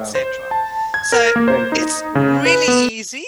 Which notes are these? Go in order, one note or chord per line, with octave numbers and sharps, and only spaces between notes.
C5
A5
G#6
A#4
A#3
C5
D#4
C#3
B4
B3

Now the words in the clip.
etc. So it's really easy